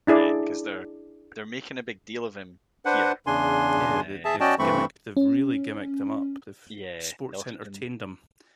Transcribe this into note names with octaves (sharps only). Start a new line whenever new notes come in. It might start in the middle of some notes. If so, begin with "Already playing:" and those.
D4 E4 G#4 D5
D4 B4 C5 F#5
E2 C#3 D4 G#5 C6
G#4 E5 A5
C#4 F#4 D5 D#5 G5 A5
G2 E3 A3 C4 B5 C#6
C#4